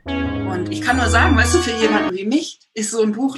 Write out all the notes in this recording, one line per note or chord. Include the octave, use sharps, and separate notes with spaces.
E2 C#4
G#2
E2 D6
F#5 C#6 G#6
A3 D4 D#4 C#5